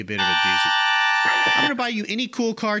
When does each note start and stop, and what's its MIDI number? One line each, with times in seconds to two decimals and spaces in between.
0.18 1.67 79
0.18 1.67 81
0.18 1.67 82
0.18 1.67 86
0.18 1.67 90
0.18 1.67 93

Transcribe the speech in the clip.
a bit of a doozy. I'm going to buy you any cool car